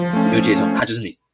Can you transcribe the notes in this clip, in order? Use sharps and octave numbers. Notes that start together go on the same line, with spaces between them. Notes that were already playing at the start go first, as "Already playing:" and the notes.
Already playing: F3
A3 C#4
F3
A3 C#4